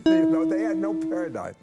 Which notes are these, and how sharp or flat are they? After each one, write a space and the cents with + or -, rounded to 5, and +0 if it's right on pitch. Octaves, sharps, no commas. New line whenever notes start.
E4 -45